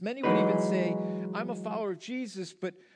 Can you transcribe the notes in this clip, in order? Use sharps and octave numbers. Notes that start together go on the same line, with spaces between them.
E3 F#3 G#3 D#4 B4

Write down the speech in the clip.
Many would even say, I'm a follower of Jesus, but